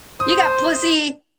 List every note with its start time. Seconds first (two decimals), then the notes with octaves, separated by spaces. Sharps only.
0.20 C5 D#6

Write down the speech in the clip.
you got pussy